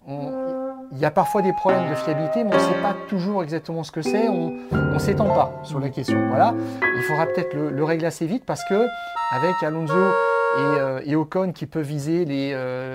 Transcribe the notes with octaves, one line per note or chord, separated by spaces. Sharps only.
C4
G#5
C3 D#5
F3 G3 C#4
B3 G4 D#7
F#1 D2 C3 F6
C5 E5 A5
A2 C4 C#5
F#4 G#6 B6
C5
F5
A#5 E6
A#4 C#5